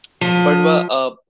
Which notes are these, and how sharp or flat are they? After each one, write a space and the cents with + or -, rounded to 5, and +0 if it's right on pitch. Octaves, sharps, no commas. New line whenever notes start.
F3 +25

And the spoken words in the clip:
Parshva. Uh,